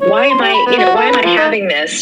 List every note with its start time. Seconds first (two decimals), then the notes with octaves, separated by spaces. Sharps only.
0.01 C#5
0.15 C#5
0.30 C6
0.42 G4
0.54 B5
0.66 B3
0.78 F#4
0.95 A4
1.09 B4
1.23 F3
1.37 D#4